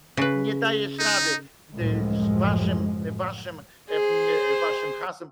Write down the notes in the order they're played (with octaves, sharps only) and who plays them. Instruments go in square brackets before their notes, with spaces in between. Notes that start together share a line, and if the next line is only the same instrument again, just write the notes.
[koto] C#3 B4
[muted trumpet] D#4
[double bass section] C#2 F#2 A2 F3 G#3
[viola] G#4 C5